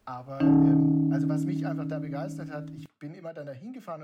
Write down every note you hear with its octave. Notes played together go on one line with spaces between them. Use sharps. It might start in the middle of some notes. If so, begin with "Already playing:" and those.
D#3 C#4 D#4